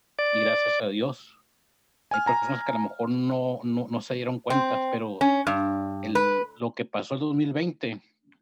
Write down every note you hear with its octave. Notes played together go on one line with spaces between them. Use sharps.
D5
G#5 F6
G#5 A#5
C4
C#4
G2
B4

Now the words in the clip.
y gracias a Dios. Hay personas que a lo mejor no, no, se dieron cuenta, pero el, lo que pasó el 2020